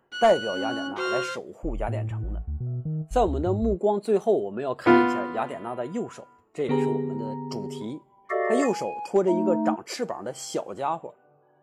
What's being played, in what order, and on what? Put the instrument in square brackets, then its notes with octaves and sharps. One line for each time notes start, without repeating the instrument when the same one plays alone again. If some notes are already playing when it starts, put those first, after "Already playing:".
[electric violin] F#6
[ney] C#4
[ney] F#4 [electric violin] C5 F6
[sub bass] D#1
A2
A2
A1
D2
B2
D#3
F#1
D2
G#2
B1
[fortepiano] B3 F4
[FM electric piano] D3 B3 G4 G#4 A#5
[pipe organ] F#4 G4 A4 D5 D#5 F5
G#5
A3 D#4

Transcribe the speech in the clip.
代表雅典娜来守护雅典城的。在我们的目光最后，我们要看一下雅典娜的右手，这也是我们的主题。她右手托着一个长翅膀的小家伙。